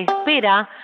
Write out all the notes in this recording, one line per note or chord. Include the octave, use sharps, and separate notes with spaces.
G4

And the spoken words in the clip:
espera